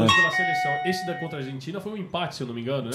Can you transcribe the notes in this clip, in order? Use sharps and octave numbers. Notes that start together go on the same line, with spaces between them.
F4 A5 C#6 A#6
F#5